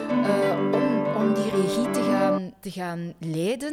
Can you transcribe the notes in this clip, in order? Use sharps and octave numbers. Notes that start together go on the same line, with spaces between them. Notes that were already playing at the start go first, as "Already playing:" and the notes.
Already playing: D2 A3 D4 E4 A4
D3 B3
G2 B3
D3 B4
G2
D3 A4
G2
D3
G2 G4
D3
G2 G4
D3
G2 E4
D3 D4
B3
D4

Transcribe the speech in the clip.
uh, om, om die regie te gaan, te gaan leiden.